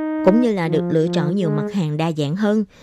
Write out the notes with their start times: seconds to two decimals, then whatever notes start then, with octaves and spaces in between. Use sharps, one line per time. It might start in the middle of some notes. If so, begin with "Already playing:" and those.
Already playing: D#4
0.64 F3
1.02 F3
1.40 G#3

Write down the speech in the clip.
cũng như là được lựa chọn nhiều mặt hàng đa dạng hơn